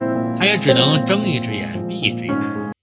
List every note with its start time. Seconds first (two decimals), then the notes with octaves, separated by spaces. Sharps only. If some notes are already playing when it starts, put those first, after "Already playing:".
Already playing: A#2 F3 G#3 C4 E4
0.15 A#2
0.42 G#3
0.69 F3 C4
0.95 A#2
1.22 A#2
1.49 G#3
1.75 F3
2.02 A#2
2.29 G#2 C#4
2.55 G#3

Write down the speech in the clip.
他也只能睁一只眼闭一只眼，